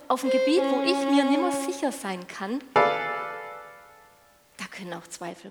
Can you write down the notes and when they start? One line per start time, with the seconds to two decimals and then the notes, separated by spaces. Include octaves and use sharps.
0.24 C5
0.60 C#4
2.76 A4 B4 D5 F5 G#5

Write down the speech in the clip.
auf ein Gebiet, wo ich mir nimmer sicher sein kann, da können auch Zweifel